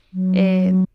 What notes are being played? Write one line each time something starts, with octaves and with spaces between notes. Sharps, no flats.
F#3